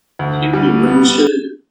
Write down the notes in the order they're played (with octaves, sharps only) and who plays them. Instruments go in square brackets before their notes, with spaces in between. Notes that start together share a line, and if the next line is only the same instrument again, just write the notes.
[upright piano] D2
G3
B3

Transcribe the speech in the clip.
thiếu gì minh sư